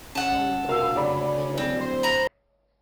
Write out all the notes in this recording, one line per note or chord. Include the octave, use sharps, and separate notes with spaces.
C#3 A4 F#5
D2 A#4 F5 E6
C#3 D5 B5
D1 C4
C5
A#5 B5